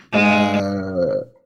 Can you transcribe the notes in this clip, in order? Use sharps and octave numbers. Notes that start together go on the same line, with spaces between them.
G#3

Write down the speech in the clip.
Euh,